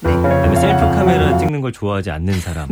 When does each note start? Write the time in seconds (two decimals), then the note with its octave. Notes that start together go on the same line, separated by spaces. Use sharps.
0.04 F2 B4
0.24 C#3
0.31 C#5
0.44 F2
0.56 F5
0.62 C#3
0.70 F#5
0.81 F2 F5
1.01 F#3
1.07 F#5
1.20 F2
1.32 F5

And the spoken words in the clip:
네. 그다음에 셀프 카메라 찍는 걸 좋아하지 않는 사람.